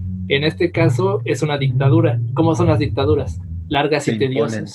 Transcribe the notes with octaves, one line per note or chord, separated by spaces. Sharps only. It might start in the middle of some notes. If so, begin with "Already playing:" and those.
Already playing: F#2
A#2 C#3
C#3
B2
A#2 C#3
G#2 B2
F#2 A#2
E2 G#2
F#2
E2
E2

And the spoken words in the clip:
En este caso es una dictadura. ¿Cómo son las dictaduras? Largas Te y imponen, tediosas.